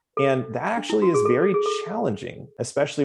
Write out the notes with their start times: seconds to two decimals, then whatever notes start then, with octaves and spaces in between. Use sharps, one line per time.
0.17 A4
0.77 D4
0.90 E4
1.02 F#4
1.14 G#4
1.25 A4
1.42 A4
1.54 G#4
1.66 A4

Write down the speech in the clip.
And that actually is very challenging, especially